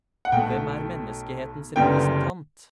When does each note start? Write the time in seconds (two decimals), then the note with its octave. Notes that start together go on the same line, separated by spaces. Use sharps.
0.25 F#5
0.32 B1 B2 A3 G5
1.76 F#1 F#2 D3 G3 B3 G5